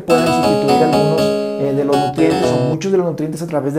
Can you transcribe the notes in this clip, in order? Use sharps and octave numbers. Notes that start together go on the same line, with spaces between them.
B3 E4
F#4
B3 E4
G#3 C#4
F#3 B3
G#3 C#4
G#3 C#4
C#4 F#4
C#3
C#3 F#3
B2 E3